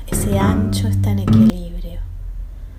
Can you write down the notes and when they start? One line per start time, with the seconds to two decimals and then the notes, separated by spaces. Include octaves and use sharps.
0.12 F#2
0.32 G2
0.40 F#2
0.49 G2
1.27 A2